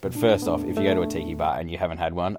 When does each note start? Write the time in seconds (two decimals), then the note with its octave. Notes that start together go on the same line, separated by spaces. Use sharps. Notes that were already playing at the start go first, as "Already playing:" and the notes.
0.05 B2
0.15 A2 D4
0.42 B3
0.45 A3 D4
0.76 A3 D4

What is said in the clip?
but first off, if you go to a tiki bar and you haven't had one,